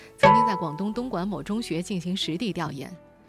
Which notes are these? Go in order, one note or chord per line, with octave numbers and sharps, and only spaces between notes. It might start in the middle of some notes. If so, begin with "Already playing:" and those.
A4 B4 C#5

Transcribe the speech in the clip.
曾经在广东东莞某中学进行实地调研。